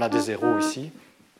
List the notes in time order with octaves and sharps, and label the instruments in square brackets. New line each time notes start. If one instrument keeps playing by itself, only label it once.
[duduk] D4
D#4